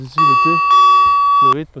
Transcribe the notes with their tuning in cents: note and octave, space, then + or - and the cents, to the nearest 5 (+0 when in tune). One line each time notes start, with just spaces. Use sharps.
C#6 +45
C#6 +45